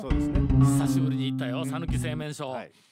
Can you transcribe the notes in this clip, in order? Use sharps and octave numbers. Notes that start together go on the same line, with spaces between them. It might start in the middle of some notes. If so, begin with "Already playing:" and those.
D3
C#3
C3
C#3
C3
B2